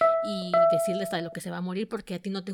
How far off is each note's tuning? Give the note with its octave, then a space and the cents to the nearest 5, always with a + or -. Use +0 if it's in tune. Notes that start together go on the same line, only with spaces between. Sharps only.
E5 -5
E5 +15